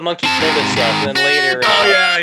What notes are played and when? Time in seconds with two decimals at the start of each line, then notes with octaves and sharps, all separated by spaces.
0.24 C4 A5
0.40 G#2 C3
0.77 G#2 D#3
1.16 F#4
1.63 A4 A#4
1.84 F5